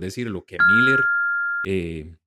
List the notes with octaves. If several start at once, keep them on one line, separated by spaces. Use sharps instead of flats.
F6 G#6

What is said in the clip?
decir, lo que Miller eh,